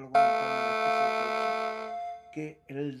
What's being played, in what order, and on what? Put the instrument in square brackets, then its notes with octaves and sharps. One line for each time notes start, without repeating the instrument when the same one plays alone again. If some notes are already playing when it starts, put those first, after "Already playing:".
[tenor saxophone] A3 [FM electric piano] F5